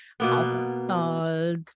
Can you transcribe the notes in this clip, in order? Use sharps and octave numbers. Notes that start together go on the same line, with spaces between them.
B2 A#3 B3